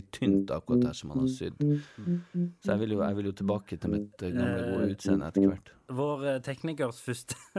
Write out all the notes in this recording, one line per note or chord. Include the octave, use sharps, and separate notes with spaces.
G2
B2
C3
D3
F3
F3
G3
G#3
G3
G#2
B2
G#2
G2
G2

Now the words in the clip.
litt tynt akkurat her som han har sydd. Mm. Så jeg vil, jo, jeg vil jo tilbake til mitt eh, gamle, gode utseende etter hvert. Vår eh, teknikers første,